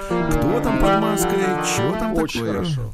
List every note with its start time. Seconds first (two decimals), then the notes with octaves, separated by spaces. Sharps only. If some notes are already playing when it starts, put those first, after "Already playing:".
Already playing: G3
0.10 F3 A#3 F4
0.20 E3 E4
0.28 A#2 D#3 D#4
0.38 D3 D4
0.47 F2
0.65 C3
0.74 D#4
0.83 E3 G3 E4
1.01 G3
1.19 D3 F3 F4
1.38 D3
1.55 D#3
1.74 G3
1.91 A3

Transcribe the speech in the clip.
кто там под маской, что там Очень такое, хорошо.